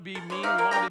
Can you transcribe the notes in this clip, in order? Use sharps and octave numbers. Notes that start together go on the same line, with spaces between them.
A4
D3 C#5
D#4 D5 E5 F5
D#3 A#3 A#4
A#3 D4 G5 A#5